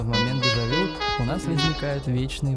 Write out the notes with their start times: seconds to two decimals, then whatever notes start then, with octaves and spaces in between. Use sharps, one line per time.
0.13 G#2 B4
0.28 G#2
0.43 C#5
0.71 D#3 B4
1.00 G#4
1.29 D#3
1.44 C#3
1.58 F#4